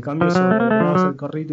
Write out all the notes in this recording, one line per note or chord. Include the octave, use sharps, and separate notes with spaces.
F3
F#3
A3
A#3
A3
F3
F#3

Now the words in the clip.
cambio, sobre agregados al carrito